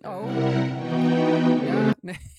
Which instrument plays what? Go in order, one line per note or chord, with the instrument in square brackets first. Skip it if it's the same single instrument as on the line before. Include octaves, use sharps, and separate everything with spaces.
[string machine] C3 G3 E4 A#4 F#5
E3 B3 D#4 F#4 G5
C#3 A3 C4 G4 A4